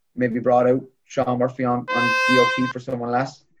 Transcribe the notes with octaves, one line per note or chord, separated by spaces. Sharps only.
C5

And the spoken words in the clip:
maybe brought out Sean Murphy on on the O'Keefe for someone last